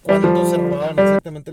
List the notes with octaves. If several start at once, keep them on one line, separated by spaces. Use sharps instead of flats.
G3
F3
G3